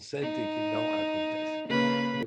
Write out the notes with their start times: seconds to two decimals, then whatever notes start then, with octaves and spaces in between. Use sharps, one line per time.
0.22 D#4
1.68 C#3 A#3 B4